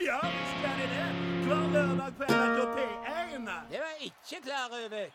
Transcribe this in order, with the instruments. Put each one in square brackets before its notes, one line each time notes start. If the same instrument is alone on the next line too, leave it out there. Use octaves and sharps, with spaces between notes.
[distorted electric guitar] F3 C#4
[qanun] A#3 A#4 D#5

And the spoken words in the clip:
Ja visst gjør de det. Hver lørdag på NRK P1. Det var jeg ikke klar over.